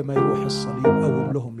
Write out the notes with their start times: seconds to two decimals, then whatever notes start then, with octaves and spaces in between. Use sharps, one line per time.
0.16 C#2 C#3 F3 G4
0.84 G#1 G#2 D#3 A#4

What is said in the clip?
ما يروح الصليب قوم لهم